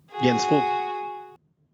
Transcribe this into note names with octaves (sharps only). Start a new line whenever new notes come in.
F#4 G#4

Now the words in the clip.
Jens Vogt.